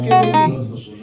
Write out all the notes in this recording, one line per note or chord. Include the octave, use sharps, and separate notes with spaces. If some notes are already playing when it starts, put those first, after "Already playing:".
Already playing: B2
F#4
F4
D#4